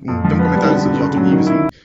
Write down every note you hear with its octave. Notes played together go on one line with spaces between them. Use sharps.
F2
F3
B3
G3
D3
D3
C#3
F#3
D#3
E4